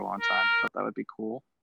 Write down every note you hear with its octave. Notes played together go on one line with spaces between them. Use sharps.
A#4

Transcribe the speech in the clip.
a long time. I thought that would be cool.